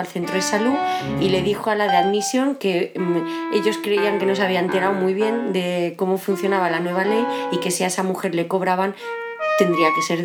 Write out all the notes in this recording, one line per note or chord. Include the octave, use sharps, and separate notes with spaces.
D4
F#4
D2 C#3
G5
E4
F3
C3
B2
D2
C#3
F4
C#4 B4 G#5
A#4
D#5
C#6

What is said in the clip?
al centro de salud y le dijo a la de admisión que mm, ellos creían que no se había enterado muy bien de cómo funcionaba la nueva ley y que si a esa mujer le cobraban tendría que ser